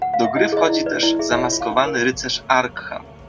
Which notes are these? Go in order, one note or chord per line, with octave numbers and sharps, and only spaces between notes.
F#5
F5
E5
E4 D#5
G#4 D#5
D5
E4 D#5
B4 D5
E4 D5
G#4 E5
E5
C#5 D#5
F4
F5
C#4
A#4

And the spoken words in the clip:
do gry wchodzi też zamaskowany rycerz Arkham,